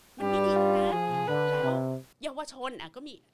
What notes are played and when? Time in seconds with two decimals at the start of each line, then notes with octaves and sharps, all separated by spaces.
0.21 G2 G3 G4
0.56 F4
0.91 F3 G#4
1.27 D3 B4
1.62 C3